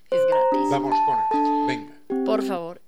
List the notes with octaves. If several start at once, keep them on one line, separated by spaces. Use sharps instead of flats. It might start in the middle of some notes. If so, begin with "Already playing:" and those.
C5
A#5
D4 G4
A5
D4 A4 A5
C4 G4